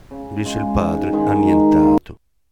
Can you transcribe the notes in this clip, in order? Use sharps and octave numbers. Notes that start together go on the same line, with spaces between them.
C#3
G#3 F4
G#2
D#3 G#3 D#4
D#3
A#3 F4